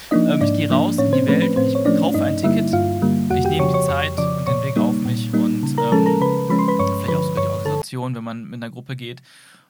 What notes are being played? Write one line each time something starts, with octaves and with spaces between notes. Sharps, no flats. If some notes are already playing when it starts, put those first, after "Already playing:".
F3 A#3 D4 D#4 D#5
G#2 D4 D5
F3 A#3 D4
A2 C#4 C#5
C4 C5
F3 A3 C#4 B4
B4
A2 C4 C5
C#5
F3 A3 C#4 D4 D5
G2 D#4 D#5
D3 G3 A#3 E4 E5
G2 F4 F5
D3 G3 A#3
F2 F#4 F#5
G4 G5
C#3 F3 C#5 C#6
C#5 C#6
F2 C#5 C#6
C#3 F3 D5 D6
A#2 C#5 C#6
G3 A#3 D#4
A#2
G3 A#3 D#4
C#3
A#4 A#5
F3 G#3 C#4 A4 A5
A#4 A#5
C#3 B4 B5
F3 G#3 C#4 B5
C6
B4 B5
G2 C#5 C#6
D3 F3 B4 B5
G2 C#5 C#6
D3 A4 A5